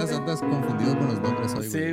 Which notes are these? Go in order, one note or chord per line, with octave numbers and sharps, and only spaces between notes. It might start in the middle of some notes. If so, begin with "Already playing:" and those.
Already playing: G#3 B3
F#4
A#2 C#3 B4
B2 D#3
B3
A#2 C#3
B4
B2 D#3
G#2 B2 B4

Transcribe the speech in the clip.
Andas, andas confundido con los nombres hoy, Sí, güey.